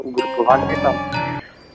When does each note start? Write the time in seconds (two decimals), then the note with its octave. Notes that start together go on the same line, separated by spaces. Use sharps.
0.18 C4 A#5 F7
0.50 F1 D3 G3 C#4 D#4 G#5
0.69 D5
1.13 C3 E3 D4 A5 A#5 F#6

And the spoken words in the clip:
ugrupowanie tam.